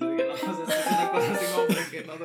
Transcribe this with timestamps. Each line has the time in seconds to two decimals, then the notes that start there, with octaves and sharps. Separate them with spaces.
0.01 E4
0.18 C5
0.42 D#4
0.69 D#5
0.86 G#5
1.02 G4
1.16 A#4
1.34 D5
1.57 A#4